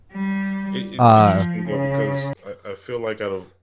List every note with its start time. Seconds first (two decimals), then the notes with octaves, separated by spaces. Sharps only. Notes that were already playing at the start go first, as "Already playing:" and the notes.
0.11 G3
1.14 F3
1.66 C#3